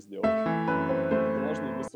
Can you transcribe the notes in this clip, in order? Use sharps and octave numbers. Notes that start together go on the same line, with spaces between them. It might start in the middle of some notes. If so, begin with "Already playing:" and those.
A3 E5
E3
F#2 B4
C4
A3 C5